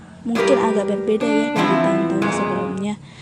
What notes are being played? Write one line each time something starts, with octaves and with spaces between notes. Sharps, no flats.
F#3 G3 A3 G4 A#4 B4
D4
E3 F3 B3 C4 E4
F2 A#2 G#3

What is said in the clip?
Mungkin agak berbeda ya dari tahun-tahun sebelumnya.